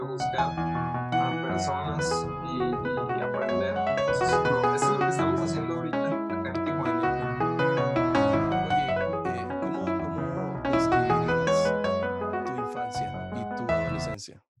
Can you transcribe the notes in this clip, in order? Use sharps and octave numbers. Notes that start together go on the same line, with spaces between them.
C#3
E1 F#5
E2 G#5
E2
B2
B2
E3 F#5
E3
F#2
F#3
E2
B4
E2
G#4
F#1
E3
F#1 F#4
G#4
F#1
B4
B2 G#4
F#4
G#3
B4
G#3 C#5
E5
F#2 C#5
G#3 F#5
C#3 E5
C#5
E1 B4
F#4
E2 B4
G#4
B2 B4
B3 G#4
C#3 G#4
C#3 F#4
F#2 E4
F#2
B2
B2
G#3 C#4
G#3 E4
F#2 E4
F#2
E4
B3 E4
B3 E4
C#2 F#4
B2
E3 G#4
C#3 B4
B2 C#5
E1 E4
G#2 C#4
G#1 E4
F#3 F#5
F#1 F#5
F#2 E5
B4
C#5
E3
G#4
F#2 F#4
F#4
B3
C#4
F#3 E4
C#4
F#2
E4
E2 E4
C#3
F#3
B1
C#4
E1 E4
E1 F#4
E2 G#4
E2 B4
G#3 C#5
G#3 B4
F#2 C#5
B3 B4
G#3 G#4
F#4
B3
F#4
B3 G#4
B3 F#5
F#1 F#5
F#2
G#3
B3
E2 E5
F#1